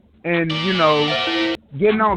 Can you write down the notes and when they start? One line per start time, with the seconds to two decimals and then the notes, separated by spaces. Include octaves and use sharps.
0.50 A#3 D5
1.08 A#4 C5 D5 E5 F#5
1.27 E4